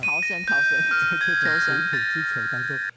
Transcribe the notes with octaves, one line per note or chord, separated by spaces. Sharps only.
D#7
A#6
G6
F6
G#6
A#6
A6